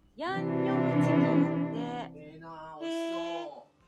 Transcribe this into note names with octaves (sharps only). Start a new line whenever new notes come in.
C3 E3 D4